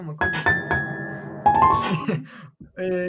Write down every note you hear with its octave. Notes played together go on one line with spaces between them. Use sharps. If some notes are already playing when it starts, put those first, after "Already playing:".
G#6
A6
G#6
G#5
A5
C6
C#6